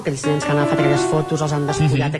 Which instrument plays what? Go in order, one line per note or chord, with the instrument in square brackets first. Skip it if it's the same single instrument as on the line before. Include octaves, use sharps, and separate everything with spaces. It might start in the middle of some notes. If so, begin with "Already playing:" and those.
[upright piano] C#4
D4
E4
F4
F#4
G4